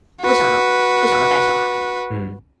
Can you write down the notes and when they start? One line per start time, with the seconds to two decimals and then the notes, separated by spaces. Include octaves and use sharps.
0.21 F#4 B4